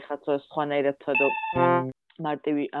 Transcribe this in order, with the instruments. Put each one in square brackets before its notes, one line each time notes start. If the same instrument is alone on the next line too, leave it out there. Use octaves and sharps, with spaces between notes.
[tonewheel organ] A5
[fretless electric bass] C3 [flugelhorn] F3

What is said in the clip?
ახლა სხვანაირად თოდო მარტივი